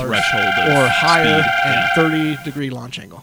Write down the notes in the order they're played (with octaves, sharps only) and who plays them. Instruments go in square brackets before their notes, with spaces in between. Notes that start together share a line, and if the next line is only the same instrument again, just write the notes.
[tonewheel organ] F5 G5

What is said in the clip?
an hour threshold or higher speed, and yeah. 30 degree launch angle.